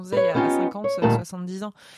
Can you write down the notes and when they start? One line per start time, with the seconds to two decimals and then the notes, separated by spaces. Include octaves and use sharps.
0.12 B4 C#5
0.35 B3 C#4 D#4 F4 G4
0.84 C#5
1.02 D2 A#2 D#3 G3 A5